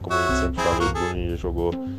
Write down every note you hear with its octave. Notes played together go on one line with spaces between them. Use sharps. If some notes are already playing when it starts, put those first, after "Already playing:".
F#4 C#5 E5
C4 E4 G#4
A#3 F#4 C#6
G#4 A4